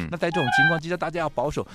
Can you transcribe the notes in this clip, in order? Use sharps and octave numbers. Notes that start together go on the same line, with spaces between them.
G#5
F#5
G5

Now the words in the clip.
那在这种情况之下，大家要保守。